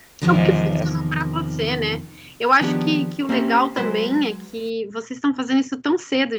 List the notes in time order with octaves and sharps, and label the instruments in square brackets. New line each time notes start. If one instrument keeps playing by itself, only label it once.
[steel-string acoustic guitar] E2 G2 C3 D#3 F3 A#4
[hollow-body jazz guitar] D#3 F3 B3 D4 G4 G#4
A#3 C4 C#4 G4 E5
F#3 G#3 B4 C5 B5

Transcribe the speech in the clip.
É o que é... funciona para você, né? Eu acho que, que o legal também é que vocês estão fazendo isso tão cedo,